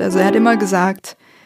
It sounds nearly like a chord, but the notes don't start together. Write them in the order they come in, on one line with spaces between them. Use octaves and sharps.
E4 C#4 G4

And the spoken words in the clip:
Also er hat immer gesagt,